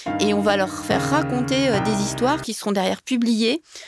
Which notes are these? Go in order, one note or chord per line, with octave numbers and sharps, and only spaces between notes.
G2 D#3 F5
D#2 C#3 F5
C2 C3 D#3 G5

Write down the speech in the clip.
et on va leur faire raconter des histoires qui seront derrière publiées